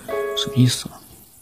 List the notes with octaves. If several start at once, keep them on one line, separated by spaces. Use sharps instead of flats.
G#4 C#5 E5